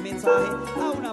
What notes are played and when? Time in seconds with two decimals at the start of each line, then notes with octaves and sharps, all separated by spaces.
0.26 E4 B4 D5 A5 C#6
0.76 D4 F#4 C#5 G5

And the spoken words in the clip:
mensaje a una